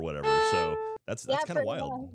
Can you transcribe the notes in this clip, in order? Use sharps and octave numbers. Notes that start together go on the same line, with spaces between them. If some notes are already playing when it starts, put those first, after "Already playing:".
A4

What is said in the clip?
whatever. So that's that's Yeah, kind of wild.